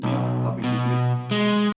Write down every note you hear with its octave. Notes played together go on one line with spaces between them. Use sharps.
B1
B2
G#3